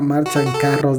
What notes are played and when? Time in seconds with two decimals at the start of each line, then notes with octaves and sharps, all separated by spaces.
0.26 F#4
0.36 A4
0.45 F#4
0.54 A4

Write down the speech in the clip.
marcha en carros